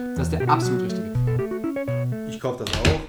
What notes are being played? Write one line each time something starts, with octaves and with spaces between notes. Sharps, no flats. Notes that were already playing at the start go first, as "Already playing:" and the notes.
Already playing: B3
E2
B2 G4
F#4
E4
F#3 F#4
A3
B2
A4
A3 G4
F#4
C#4 E4
C#5
B2 C#5
A3